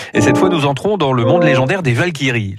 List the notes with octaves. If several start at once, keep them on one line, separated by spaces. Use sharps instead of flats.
D3 F3 G#3 D4
A#3 F4 C5